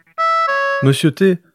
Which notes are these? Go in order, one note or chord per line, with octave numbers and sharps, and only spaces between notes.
E5
C#5